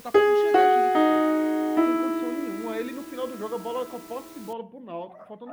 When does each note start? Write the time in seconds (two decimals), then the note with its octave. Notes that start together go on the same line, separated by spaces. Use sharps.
0.14 G#4
0.54 F#4
0.95 D#4
1.77 E4